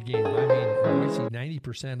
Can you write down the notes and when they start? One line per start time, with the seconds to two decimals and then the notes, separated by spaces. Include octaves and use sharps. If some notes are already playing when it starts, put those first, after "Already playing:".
Already playing: F#3
0.14 A4
0.25 G#4
0.37 A4
0.50 C5
0.84 E3 G#3 C#4